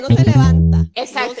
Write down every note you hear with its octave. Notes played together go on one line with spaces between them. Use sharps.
A#2
C3
A2
C3
E2